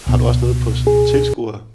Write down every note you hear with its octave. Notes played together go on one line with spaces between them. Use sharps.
C#2 B2
G#4